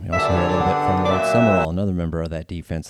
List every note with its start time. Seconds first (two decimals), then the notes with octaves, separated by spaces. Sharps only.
0.12 F#2 D3 G3 B3 D4 E5
0.25 D5
0.36 C#5
0.48 D5
0.61 F#5
1.04 D5
1.10 A#2 F#3 C#4 E5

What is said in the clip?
You also hear a little bit from Lloyd Summerall, another member of that defense.